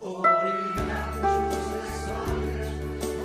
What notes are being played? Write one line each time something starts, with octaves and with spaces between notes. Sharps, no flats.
E5
G4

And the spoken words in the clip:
Obrigado, José Sócrates.